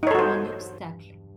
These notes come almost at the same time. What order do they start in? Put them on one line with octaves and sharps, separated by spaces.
D#4 C#5 A4 F#4 C5